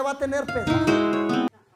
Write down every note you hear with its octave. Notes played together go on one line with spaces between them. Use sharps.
F5
D#4 E4
G#3 E4 F#4 C5
C#5
B3 C4